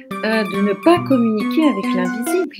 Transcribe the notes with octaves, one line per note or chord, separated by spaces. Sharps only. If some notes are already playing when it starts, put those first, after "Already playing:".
Already playing: C4
G3 D6
D6
D6
G3 C#6
D6
B2
D#6
B3 C#6
C6
B3 C6
F#5
E4 F5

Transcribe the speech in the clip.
de ne pas communiquer avec l'invisible.